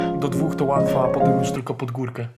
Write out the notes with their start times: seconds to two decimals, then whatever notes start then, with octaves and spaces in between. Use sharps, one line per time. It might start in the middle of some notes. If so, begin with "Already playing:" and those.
Already playing: F3 G#3 C#4 F4
0.31 F3 G#3 C#4
0.75 C#3 F3 G#3 C4 D#5
0.86 C#5
0.95 C5
1.05 C#5
1.20 C#3 F3 G#3 C4 F5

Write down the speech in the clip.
Do dwóch to łatwo, a potem już tylko pod górkę.